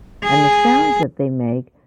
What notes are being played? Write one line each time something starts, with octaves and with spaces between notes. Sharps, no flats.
G#4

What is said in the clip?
And the sounds that they make